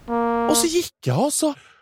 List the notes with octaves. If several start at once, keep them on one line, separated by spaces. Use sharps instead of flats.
A#3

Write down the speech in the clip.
Og så gikk jeg, og så,